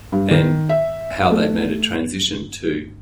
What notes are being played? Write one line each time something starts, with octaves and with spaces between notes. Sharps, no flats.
G2
D#3
E5
A3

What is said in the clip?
and how they've made a transition to